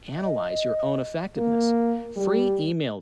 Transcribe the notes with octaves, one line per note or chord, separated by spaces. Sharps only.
D#5
A#3
G3